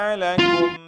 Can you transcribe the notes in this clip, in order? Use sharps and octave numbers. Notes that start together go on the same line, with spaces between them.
F4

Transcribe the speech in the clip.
لكم